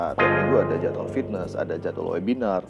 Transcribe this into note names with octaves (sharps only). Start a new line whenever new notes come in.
G1 F3 G#3 F4 D#5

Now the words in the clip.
tiap minggu ada jadwal fitness ada jadwal webinar